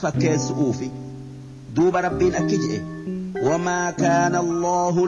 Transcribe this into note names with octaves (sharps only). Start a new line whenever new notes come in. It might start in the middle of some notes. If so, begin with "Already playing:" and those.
C3 B3 D4
C#2 A2 C#4 G4 D#5 D6
E3 D#4 G4 C#6 A6
F#3
G4 F#5 G6 B6
D3 A#3 C#4 F4 D#5 F5
C#6 D#6